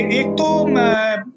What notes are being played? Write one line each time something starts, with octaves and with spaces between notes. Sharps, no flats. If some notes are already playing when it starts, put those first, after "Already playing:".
Already playing: G2 E3 G3 G#3
E2 E3 G#3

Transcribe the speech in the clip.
एक तो